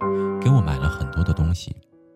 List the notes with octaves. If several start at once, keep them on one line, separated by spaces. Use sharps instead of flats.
G2 G3 C6
F6